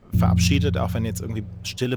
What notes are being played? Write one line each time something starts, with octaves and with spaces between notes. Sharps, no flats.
A1 F2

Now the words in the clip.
verabschiedet, auch wenn jetzt irgendwie stille